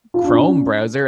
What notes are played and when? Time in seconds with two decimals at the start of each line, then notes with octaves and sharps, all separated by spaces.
0.14 F4
0.24 D4
0.34 C#4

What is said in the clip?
Chrome browser